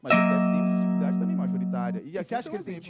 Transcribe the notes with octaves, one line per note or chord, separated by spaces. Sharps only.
F#3 A#3 D#5 E5